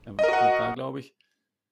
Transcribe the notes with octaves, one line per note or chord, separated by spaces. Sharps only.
F#4 A#4 D#5 F#5